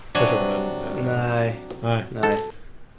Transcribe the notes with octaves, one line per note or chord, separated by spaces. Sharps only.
C3 F#3 D4 G#5
A4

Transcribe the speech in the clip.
personen? eh, Nej, Nej. nej.